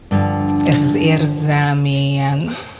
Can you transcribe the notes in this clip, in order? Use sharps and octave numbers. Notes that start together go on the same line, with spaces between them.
G2 D3 F3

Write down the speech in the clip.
ez az érzelmi ilyen,